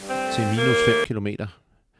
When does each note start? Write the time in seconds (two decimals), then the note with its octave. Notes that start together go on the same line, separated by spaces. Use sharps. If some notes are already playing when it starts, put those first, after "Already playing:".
Already playing: G2
0.08 C4
0.24 A3
0.55 D#2 A#3
0.87 A3